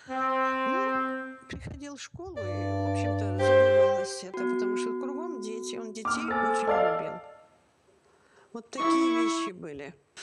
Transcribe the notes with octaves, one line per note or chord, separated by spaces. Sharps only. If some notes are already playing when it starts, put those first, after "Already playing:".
C4
G2 D5
G4 C5
B3 F#4
A#3 D6 F6
A4 C5 G#5 E6 A6
A4 D5 D#5 F5
E4 C#6